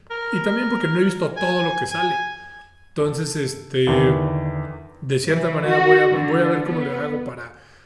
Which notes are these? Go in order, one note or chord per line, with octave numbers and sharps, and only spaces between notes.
A#4
G#5
G#5
A4
E2 D3 D#3
E3
F#4
D3
B3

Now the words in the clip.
Y también porque no he visto todo lo que sale. Entonces, este, de cierta manera voy a, voy a ver cómo le hago para